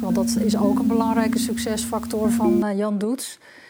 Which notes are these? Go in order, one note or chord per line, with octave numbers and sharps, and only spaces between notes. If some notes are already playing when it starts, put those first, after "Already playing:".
Already playing: A#3
A#3
G#3
C4
A#3
A#3
F4